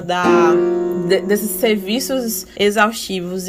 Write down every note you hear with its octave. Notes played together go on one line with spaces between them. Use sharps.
F#3 A#3 C4 D#4 F4 G4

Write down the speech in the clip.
da de, desses serviços exaustivos.